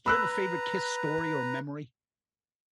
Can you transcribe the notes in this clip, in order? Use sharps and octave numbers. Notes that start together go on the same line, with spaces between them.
B4 A#5 B5 E6 F#6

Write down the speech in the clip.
Do you have a favorite Kiss story or memory?